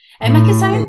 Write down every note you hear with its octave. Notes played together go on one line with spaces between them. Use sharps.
A2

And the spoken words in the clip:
Además que saben Sí.